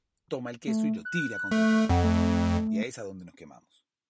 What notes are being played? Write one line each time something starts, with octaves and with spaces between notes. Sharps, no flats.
A3
F#6
A3
F2 F#5
A3